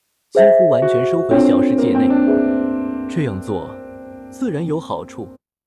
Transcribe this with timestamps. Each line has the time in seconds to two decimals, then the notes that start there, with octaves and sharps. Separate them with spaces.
0.35 G#4 C5 E5
0.82 F#4
1.30 C4 D4 F4 A4 C#5
1.78 A#3
1.95 C4
2.10 D4
2.27 G#4 B4 E5